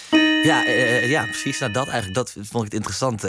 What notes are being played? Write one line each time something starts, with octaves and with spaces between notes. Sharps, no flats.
D#4 A6 A#6 D#7 F#7